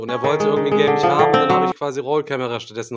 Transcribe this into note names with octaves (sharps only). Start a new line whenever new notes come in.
C#4
D#3
G#3
D#3
G#3
D3
F3
D3
C4
F#3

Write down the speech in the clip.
Und er wollte irgendwie ein Game nicht haben und dann habe ich quasi Rollkamera stattdessen